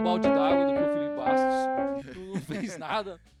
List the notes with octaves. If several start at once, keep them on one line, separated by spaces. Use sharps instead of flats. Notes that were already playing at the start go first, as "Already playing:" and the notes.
Already playing: A3
C#4
C#4
D4
C4
C#4